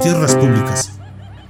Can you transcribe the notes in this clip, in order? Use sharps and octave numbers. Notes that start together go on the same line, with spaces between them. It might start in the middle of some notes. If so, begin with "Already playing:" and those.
Already playing: C4
C3